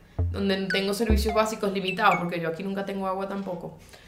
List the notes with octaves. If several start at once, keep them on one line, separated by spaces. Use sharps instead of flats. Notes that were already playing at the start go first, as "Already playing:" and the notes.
F2
F#6
C#2
F5
E7
C#7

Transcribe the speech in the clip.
donde tengo servicios básicos limitados, porque yo aquí nunca tengo agua tampoco.